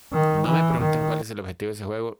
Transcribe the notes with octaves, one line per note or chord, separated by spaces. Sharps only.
D#3
E3
D#3